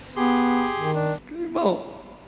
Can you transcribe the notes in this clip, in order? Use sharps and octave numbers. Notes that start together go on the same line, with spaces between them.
B3 G4 G#4 C6
D#3
D4